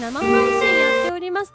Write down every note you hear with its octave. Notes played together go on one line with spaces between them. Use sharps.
A#3 G4
C5